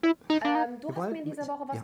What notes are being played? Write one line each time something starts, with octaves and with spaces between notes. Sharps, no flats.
E4
D#4
D4
D#4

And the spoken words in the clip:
Ähm, du Wir hast mir in dieser Woche was ja.